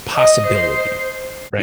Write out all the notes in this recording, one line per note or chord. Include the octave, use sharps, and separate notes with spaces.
D#5
C5